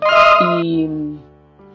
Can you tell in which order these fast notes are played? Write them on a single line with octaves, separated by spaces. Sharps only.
D#5 C6 F6 E5 D#6